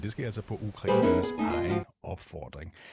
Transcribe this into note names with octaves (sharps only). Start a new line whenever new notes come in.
G3 A3 G4 G#4 B4 C5
B3 C#4 D#4 E4 G#4 A#4
G#4
A3 D#4 G#5
F4 D#5
F3 F4 F#4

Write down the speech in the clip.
Det sker altså på ukrainernes egen opfordring.